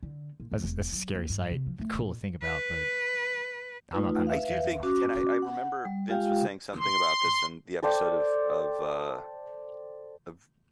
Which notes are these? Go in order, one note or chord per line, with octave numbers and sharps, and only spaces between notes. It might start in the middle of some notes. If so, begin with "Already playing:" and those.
D3
A#2
D2
E1
F#3
D#2
G2
C3
F3
A3
A#2
B4
A3 D#4 F4 B4
B4 E5 F5
C#4 F#4 D6
F#5
G3
G#3 F4 G4 F5 G5
C6
A4 C5 D5 G5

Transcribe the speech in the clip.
That's a, that's a scary sight. Cool to think about, but I'm not. Playing. I do think, and I, I, remember Vince was saying something about this in the episode of of uh, of